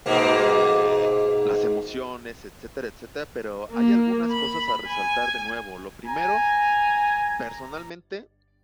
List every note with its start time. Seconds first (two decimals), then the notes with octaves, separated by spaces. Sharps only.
0.06 G#2 B2 A#3
3.72 A#3
4.31 B5
4.88 G#5
6.06 G#5 A#5